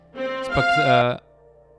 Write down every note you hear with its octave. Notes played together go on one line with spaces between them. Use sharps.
C4
F5